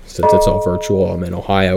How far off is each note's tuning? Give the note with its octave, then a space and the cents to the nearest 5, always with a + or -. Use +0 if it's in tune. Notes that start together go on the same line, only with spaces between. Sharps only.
A4 -45 D#5 -15 A#5 +40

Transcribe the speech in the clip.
Since it's all virtual, I'm in Ohio.